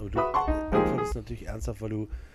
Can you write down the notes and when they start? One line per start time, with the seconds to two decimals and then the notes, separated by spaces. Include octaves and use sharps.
0.15 F#4 B4 E5 B5 D#6
0.34 F#5 A5 C6 C#6
0.48 D#4
0.72 D#3 F3 G#3 A#3 G4 G#4
0.98 G#4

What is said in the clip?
Aber du äh, antwortest natürlich ernsthaft, weil du